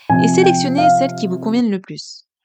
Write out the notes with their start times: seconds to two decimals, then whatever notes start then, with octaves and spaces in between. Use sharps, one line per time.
0.09 C3 F3 G#5
0.43 G5
0.78 F5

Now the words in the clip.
et sélectionnez celles qui vous conviennent le plus.